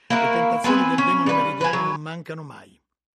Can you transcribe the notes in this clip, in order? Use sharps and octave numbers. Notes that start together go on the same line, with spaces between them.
A#3 E4 F#4
B3 C4 B4 G#5
C#4
G3 B4
B4 G#5
F#3